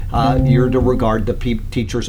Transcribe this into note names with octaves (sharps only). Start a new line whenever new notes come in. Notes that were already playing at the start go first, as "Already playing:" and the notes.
D3
C#3 C4
C#3
G2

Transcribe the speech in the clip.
uh, you're to regard the pe- teachers